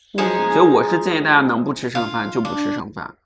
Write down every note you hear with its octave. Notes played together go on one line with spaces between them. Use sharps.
F3 G#3 D#4 G#4
F4
D4